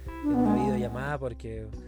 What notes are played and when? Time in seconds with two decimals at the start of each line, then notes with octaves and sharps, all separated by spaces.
0.23 D4
0.34 B3
0.45 G#3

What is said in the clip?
en una videollamada, porque